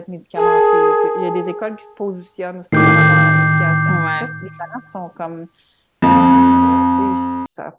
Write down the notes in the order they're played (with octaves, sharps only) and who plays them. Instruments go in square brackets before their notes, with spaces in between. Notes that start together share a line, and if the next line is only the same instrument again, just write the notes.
[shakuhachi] G#4 [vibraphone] A#4 G#5 A5
[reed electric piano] A2 D#3 G5 [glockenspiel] D6 G6 C7
[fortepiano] F2